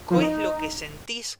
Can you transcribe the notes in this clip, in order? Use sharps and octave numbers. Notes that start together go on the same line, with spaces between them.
F3
D#3
D#4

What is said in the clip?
¿Qué es lo que sentís?